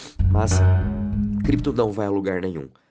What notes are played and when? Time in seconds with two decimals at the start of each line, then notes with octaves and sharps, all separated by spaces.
0.19 F#2
0.46 F2
0.51 F#2
0.81 G#2
1.13 G#2
1.44 B2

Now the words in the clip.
mas Cripto não vai a lugar nenhum.